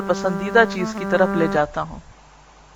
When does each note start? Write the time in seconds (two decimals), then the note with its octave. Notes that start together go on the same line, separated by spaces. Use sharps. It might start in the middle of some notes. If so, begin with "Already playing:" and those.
Already playing: G3
0.77 A3
0.94 A3
0.98 G3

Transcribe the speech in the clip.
پسندیدہ چیز کی طرف لے جاتا ہوں۔